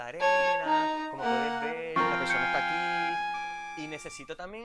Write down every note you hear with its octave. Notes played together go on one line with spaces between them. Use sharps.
C#5 A5
D#4 A#5
A#3 F#5
F3 C4 A#4 F5 G5 C#6
G#5 G6 C#7
D6